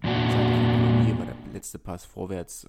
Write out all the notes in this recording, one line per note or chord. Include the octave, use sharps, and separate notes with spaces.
E2 A#2 D4 F#4